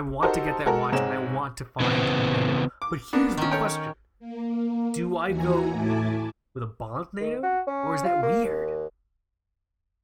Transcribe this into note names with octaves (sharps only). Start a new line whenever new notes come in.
D#4 F#4 G4 A4 A#4 C5
G#3 F#4 A4 A#4
G#2 C3 G#3 C#5 E7
C#3 E3 B3 C4
D6
A#3 B3 D4
D#3 C#4
A4 C#5 G5
A#3
D#2 E3 F#4 G#5 A#5
A2 A3 E4 G#5 A5 D6
D#3
F#4
C#4
F4
A#3
D#2